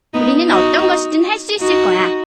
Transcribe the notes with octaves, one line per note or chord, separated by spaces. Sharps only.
B3 D#4
D#4 F#4
D#4 F#4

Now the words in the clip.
우리는 어떤 것이든 할 수 있을 거야.